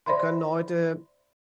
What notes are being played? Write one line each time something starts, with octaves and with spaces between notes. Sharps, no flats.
C5 D5 E5 B5 C6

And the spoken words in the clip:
Wir können heute